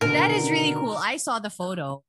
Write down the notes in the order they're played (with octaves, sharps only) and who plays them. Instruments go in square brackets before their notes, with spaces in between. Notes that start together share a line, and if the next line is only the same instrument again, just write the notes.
[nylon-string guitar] B2 D3 D#3 [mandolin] A#4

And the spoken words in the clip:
that is really cool. I saw the photo.